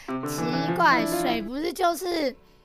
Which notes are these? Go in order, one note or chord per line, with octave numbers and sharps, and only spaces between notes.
C3
D3
E3
E3
F3
E4
D4
F4
E4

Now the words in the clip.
奇怪，水不是就是